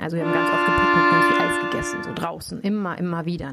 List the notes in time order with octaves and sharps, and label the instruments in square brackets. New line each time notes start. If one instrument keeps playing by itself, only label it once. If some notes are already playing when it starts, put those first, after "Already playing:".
[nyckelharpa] D4 F4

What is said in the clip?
Also wir haben ganz oft gepicknickt, ganz viel Eis gegessen, so draußen, immer, immer wieder.